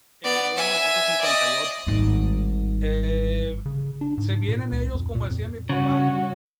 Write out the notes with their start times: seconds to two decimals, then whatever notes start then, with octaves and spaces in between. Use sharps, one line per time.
0.24 B3 D5
0.56 E5 G#5
1.21 D5 D#5
1.87 G#1 G2
3.66 C#3
4.01 D4
4.18 G#2
4.49 A#2
4.73 C#2
4.95 F2
5.15 A#2
5.30 F2
5.70 G2 C#3 C#4 F#4